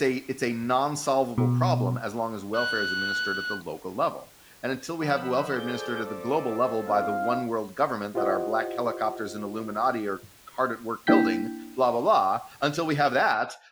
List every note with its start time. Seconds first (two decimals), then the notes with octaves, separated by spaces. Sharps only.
1.38 B2
2.56 F#6
5.01 D#3 F3 F#5 B5 E6
5.56 F3 G#4 A4 D5 G6
6.06 D5
6.87 C4 D#4 F4 F5
8.14 E4 F4 G4 C5 D#5 F#5
11.07 A#3 D4 E4 G5 G6 B6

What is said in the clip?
a it's a non-solvable problem as long as welfare is administered at the local level. And until we have welfare administered at the global level by the one world government that our black helicopters and Illuminati are hard at work building, blah blah blah, until we have that,